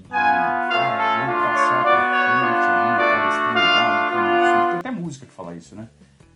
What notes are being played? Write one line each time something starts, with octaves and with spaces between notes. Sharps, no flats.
B3 F4 G#5
A3 C#4 F4 F5
A4
A3 D4 F4
C#5
B3 F#4 D5
C#5
B3 D4 F4
A3 D4 F#4 D5
A3 D4 F4 F5
B3 D4 F4
F#5